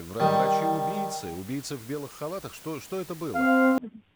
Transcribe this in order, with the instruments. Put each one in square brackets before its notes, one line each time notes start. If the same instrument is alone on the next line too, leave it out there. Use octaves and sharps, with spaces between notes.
[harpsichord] D#3 G3
[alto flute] C4 [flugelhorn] F5